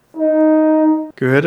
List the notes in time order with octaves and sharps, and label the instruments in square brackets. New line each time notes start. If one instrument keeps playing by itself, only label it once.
[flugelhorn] D#4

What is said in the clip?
gehört